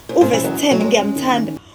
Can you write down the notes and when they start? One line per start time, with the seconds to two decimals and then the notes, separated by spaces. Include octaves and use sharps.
0.09 G#2 C#5
0.21 G#2
0.27 C#4
0.33 E3
0.44 F#3 D#5
0.62 C5
0.71 F#3
0.80 G#3 C#5
0.98 C#4
1.16 D#3
1.33 D#3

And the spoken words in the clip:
uverse 10 ngiyamthanda.